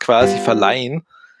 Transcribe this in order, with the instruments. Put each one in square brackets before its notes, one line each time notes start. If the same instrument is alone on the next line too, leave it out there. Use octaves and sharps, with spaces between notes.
[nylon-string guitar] G3 B3 F4 G4